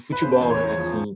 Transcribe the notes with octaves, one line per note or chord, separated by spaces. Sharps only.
B4
C#3 C5
E2
C#5
E2
F3